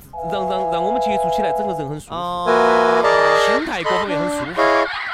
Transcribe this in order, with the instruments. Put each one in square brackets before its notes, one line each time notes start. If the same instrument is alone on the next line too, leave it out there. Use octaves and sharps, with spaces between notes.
[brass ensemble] B4 E5 F5 G#5
[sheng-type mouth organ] A#3 F#4 A#4 B4 E5 G#5
G#4 A#4 D5 D#5 A5 A#5
A4 D#5 B5 C6
D4
E4 G#4 C#5 D#5 F5